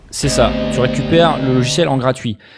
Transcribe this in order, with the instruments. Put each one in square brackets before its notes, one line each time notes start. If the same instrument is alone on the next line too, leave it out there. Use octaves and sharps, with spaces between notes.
[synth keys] A1 D#5 [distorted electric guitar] D2 [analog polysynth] B3 C4 G4